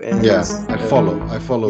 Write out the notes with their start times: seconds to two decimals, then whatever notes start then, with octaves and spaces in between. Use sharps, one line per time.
0.12 G3
0.18 A1
0.30 G#3
0.43 A1
0.50 G#3
0.69 A1 B3
0.96 E3
1.21 A1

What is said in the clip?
And, yeah, I follow. Um, I follow.